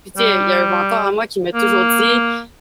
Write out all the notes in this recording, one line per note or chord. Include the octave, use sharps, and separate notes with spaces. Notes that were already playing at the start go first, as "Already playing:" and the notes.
G3
A#3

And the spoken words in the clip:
Puis, tu sais, il y a un mentor à moi qui m'a toujours dit